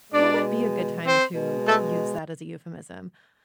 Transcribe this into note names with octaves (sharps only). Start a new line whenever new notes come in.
B2 G#3 D4 D5
C4 C5
B2 G#3
A3 A4